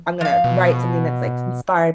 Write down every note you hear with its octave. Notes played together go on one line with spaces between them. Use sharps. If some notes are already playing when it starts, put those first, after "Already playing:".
F3 F5
B2